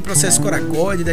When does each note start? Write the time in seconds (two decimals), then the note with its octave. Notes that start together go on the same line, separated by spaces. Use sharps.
0.15 D3
0.27 A#2
0.39 D3
0.51 E3